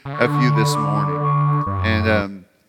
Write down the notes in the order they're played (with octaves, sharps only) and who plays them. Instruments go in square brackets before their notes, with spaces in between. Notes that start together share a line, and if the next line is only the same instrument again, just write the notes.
[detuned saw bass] C#3
[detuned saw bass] D3 [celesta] C#6
[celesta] C#6
B5
D6
D6
C#6
C#6
[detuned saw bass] G2
F#2